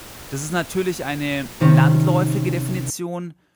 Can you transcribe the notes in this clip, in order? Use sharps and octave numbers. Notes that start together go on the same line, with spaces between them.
C3 D#3 C4 C#4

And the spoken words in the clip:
Das ist natürlich eine landläufige Definition